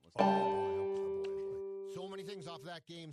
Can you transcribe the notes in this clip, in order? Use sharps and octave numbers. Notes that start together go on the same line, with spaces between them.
G3 A5